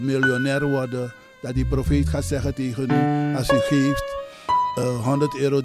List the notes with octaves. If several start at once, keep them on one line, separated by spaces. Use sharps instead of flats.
F#6
B1
D#2
F1
F1
D3
C#5
B5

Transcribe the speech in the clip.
miljonair worden. Dat die profeet gaat zeggen tegen u, als u geeft, uh, 100 euro,